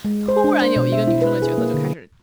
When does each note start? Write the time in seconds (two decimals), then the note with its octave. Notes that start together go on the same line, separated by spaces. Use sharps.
0.05 G#3
0.28 C5
0.44 D4
0.62 C5
0.76 B2
0.92 E5
1.08 E4
1.22 B4
1.42 G#4
1.58 A#3
1.74 D3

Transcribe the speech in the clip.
突然有一个女生的角色就开始。